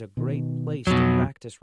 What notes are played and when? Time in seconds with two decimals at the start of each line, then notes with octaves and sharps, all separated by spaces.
0.17 B2 D#3
0.87 F2 B2 F#3